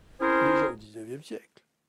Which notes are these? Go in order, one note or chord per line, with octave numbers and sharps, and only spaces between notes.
C4 C#4 E4 G#4 A#4 C5